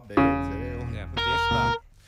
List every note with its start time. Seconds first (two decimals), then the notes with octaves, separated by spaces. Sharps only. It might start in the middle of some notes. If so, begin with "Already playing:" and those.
0.17 E1 C#3
1.17 A#4
1.51 C#2 A#2